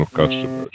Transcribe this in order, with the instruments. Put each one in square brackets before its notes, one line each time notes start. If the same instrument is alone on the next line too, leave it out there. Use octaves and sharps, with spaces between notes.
[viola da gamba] C3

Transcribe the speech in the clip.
of customers.